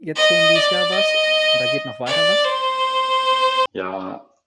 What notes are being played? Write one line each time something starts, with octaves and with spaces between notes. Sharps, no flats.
D#5
D5
D#5
D5
C5